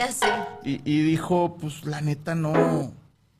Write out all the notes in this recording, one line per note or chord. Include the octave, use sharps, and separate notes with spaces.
G#4 A#4 F5 F#5 A#5
B3 C4 E4 G#4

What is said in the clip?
ya sé. Y, y dijo, pues la neta no,